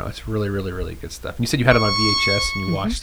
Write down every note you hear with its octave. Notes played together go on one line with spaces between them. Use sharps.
C#6